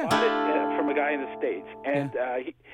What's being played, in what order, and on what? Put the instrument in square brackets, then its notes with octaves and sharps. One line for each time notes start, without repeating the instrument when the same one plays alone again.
[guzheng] A3 D4 E4 F4 G4